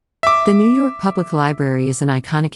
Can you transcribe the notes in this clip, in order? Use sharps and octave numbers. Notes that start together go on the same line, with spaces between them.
E5 D6